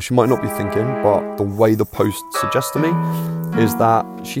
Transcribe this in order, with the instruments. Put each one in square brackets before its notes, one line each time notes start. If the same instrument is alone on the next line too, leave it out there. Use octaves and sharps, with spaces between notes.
[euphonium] G#3 [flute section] E4 G4
[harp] E4
B4 C#5 D#5 A5 D6 E6
E2 E3 A4 D5
F#3 A#3 E4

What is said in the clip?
she might not be thinking, but the way the post suggests to me is that she